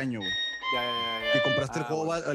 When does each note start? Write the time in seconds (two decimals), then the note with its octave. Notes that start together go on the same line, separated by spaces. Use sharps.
0.22 A#6
0.63 C6
1.24 D5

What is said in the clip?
año, güey. Ya, ya, ya, ya. Si compraste el Ah, juego, bueno.